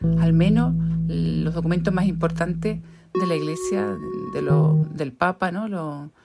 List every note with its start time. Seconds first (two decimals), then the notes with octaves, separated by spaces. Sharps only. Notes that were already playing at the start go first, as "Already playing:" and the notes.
0.01 A1 E3
3.15 F#4
4.50 D#3